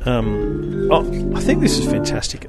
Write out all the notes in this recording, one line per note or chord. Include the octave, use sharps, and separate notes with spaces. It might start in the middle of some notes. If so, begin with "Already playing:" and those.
D#2 G#3 G#4
D#4
D3 F4
G1 F4
G4
B3 F4
G1
G2
D2 D#4
C4
D3 B3
C4
D4 F4